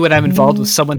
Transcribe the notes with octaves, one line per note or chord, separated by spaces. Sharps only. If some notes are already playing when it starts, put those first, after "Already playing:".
A2
F#3
G#3